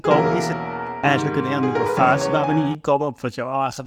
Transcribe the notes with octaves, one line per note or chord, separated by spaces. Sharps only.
G#4
E2 B2 A#3 C#4 E4 A#4
G#2 D#3 G3
G#4
A#4
B4
E2 C#3 E3 C#5
C#5
G#5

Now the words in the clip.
komen. Is het eigenlijk een heel nieuwe fase waar we nu in komen, op wat je al gaat